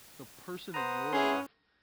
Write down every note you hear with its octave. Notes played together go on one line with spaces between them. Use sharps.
B4 C5 F#5 A#5 D#6
C#4 E4 G#4 C6